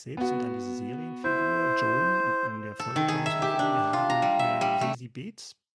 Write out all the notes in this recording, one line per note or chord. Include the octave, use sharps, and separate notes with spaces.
B3 F#4
E4 C5
A4
D#3
G#4
E5
G4
D4
F4
A#5
G3
E5
G3
A3